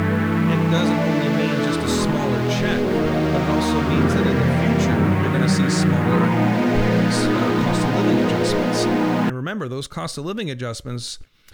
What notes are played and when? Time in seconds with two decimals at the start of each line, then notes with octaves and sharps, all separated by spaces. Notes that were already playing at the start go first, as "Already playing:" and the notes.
Already playing: G2 E3 A3
0.66 E3 A3 D4
1.70 E2 B2 G#3
2.75 D#2 D#3 F#3 A#3 D#4
3.79 F2 C3 E3 G3 A#3
4.84 G2 D#3 F#3
5.88 A#2 F3 G#3 B3 D#4